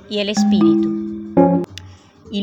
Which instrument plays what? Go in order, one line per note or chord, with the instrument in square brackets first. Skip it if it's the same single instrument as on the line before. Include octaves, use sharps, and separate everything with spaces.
[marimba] G#3
E4
[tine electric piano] F3 C#4